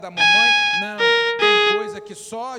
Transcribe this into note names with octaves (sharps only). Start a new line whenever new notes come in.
G#5
A#4
G#4